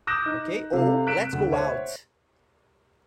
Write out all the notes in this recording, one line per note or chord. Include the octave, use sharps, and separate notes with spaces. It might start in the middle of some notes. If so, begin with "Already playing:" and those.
D6 D#6 F#6 G6 A#6 E7
D#4
C3 A4 F5
F#6 B6 D7 E7
D2
C5 C#5 E5